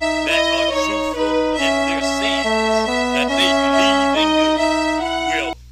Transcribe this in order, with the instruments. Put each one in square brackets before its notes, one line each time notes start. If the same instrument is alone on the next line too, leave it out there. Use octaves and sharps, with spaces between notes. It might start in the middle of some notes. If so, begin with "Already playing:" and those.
Already playing: [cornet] D#4 [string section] E5
[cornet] E4 [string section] D#5
[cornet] D#4 [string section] C#5
[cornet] D#4 [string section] B4
[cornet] C#4 [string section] E5
[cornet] C#4 [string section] E5
[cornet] A3
[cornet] B3 [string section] E5
[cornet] C#4 [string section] E5
[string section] E5
[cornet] D#4 [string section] D#5
[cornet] D#4 [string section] E5
[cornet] E4 [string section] F#5